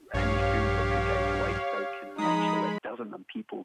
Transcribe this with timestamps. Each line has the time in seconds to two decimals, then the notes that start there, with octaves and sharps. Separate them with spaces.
0.14 A#1 G2 G4 C#5 F5
2.18 F3 G#3 D#4 B5 D#6